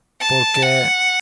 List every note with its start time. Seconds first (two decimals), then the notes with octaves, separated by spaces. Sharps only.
0.20 A5
0.63 F#5